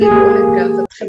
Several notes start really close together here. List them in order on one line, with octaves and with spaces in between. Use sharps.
G#4 G4 A#3